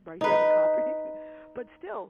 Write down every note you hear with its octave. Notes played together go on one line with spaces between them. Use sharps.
D#4 B4